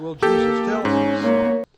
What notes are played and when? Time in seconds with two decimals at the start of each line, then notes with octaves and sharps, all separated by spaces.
0.22 A#3 G4 A4 G6
0.85 G#2 C#4
1.23 A#3 C#5